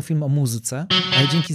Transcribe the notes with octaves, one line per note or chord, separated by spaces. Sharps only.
F#3
F#3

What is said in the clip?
film o muzyce, ale dzięki